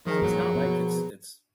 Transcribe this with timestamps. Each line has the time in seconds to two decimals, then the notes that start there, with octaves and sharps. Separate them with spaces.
0.06 D#3 F3 G#4 A#4 E5 G#5 A#5
0.22 G2 A#2 F#3
0.55 B2